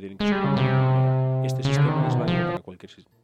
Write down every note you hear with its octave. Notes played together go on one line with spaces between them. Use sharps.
G#3
G3
C#3
C3
C#3
D3
D#3
C3
B2
E3
F3